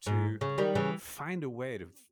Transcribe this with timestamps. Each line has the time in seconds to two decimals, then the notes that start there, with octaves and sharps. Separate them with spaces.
0.06 G#2
0.41 C#3
0.58 D#3 G3
0.75 C#3 E3